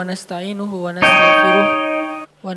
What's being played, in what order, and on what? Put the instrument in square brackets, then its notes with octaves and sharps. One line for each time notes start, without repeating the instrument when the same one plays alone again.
[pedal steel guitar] D#4 C#5 D#5 G5